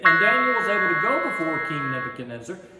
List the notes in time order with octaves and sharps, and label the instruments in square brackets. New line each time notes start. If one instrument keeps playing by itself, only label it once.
[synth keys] C#6 E6 F#6 G#6 A#6 C7